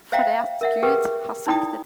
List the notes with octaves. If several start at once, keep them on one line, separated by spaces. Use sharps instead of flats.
C5 E5 F5 G5 A#5
A#4 E5 F#5
G4 G#4 A#4 B4 G5
D#4 E4 D5 G5 B5 D#6